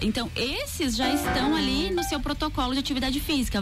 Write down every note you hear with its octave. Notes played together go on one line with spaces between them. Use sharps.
D4 F4 F#5 G5
C2 G2 B2 F3 F#5 G6
A#3 G#4
G3
G5